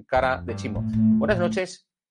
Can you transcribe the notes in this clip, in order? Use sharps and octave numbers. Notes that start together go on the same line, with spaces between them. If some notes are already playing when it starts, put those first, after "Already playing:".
E2
F2
G2
A2
A2
F2
A#2
A2